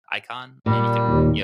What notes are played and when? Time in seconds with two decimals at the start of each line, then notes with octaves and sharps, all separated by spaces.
0.66 A#2 G3
1.08 D#2